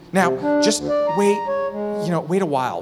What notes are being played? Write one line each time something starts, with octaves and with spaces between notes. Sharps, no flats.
C3
D4
D2
D5
A#5
C#5
G#3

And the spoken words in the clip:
Now, just wait, you know, wait a while.